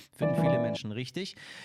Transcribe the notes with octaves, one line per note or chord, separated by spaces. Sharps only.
E3 D5
E3
D5
E3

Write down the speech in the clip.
finden viele Menschen richtig wichtig.